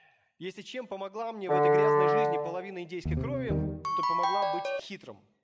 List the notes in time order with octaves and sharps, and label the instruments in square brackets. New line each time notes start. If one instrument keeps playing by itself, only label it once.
[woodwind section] D3
[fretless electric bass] D#2
C3
E2 D#3 G3
[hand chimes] C#6
B5
G5
D5
C#5